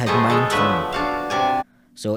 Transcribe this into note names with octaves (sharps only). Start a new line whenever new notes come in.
A3 B3 G#4 A4 C5 D#5
G#3 A4
D3 F3 F#3 A3 B4 E5
D4 F#4 F5
C3 D4 G#5